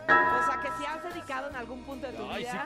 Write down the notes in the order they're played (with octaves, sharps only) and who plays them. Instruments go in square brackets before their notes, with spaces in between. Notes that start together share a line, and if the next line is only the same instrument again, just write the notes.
[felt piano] B5 E6 G#6 A#6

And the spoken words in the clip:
O sea, que si has dedicado en algún punto de tu Ay, sí vida.